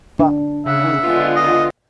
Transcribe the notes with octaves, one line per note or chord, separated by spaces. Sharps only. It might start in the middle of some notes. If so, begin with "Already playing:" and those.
D4
C#3 E5 F#5
D3 G#3 B3 F4
D#5